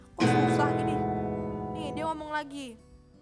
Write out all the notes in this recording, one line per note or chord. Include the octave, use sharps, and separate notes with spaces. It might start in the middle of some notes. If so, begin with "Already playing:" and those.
E2 G#2 B2 G#3 A3 B3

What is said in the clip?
Kok susah ini nih dia ngomong lagi